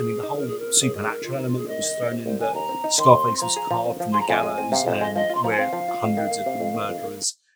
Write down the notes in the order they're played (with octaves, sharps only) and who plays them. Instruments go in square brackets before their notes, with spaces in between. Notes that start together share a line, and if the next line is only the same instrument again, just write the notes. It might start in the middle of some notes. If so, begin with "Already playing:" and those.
Already playing: [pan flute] G#4
[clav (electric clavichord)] C4
D#4
[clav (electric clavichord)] F3 [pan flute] A#4
[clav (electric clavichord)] A#2 [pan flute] G#4
[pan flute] A#4
[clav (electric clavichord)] C4
[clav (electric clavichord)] D#2 [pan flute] G#4
[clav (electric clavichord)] G#3 [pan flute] G#4
[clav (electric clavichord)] D#4 [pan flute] A#4
[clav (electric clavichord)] D#3 [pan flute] F4
[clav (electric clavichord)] D#2 [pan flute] D#4
[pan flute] F4
[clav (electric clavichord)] G#3 [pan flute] G#4
[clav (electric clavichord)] C2 [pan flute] D#5
[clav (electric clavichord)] D#3
G#3
C3
[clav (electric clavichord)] C2 [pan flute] C5
[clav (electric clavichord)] D#3 [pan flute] G#5
[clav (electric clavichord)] D#2 [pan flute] A#5
[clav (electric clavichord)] C4
D#4
[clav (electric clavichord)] D#3 [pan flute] C6
[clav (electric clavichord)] D#2
C4
[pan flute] C6
[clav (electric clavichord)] F3 [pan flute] A#5
[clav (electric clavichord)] G#4
F3
C4
F3
[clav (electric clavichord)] G#4 [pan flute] C6
[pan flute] A#5
[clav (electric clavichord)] F2 [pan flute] G#5
[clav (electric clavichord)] G#3
C4
[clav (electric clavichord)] C3 [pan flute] F5
[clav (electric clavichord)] F2 [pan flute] C5
[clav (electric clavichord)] G#3 [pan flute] D#5
[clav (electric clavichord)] F3 [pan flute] D#5
[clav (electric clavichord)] F4 [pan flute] C6
[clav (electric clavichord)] F3 [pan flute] A#5
[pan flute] G#5
[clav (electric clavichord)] C4 [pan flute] F5
[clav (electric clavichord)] F3
F4
F2
D#3
A#3
C3
F2
D#3
F2
A#3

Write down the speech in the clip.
I mean, the whole supernatural element that was thrown in that Scarface was carved from the gallows and where hundreds of murderers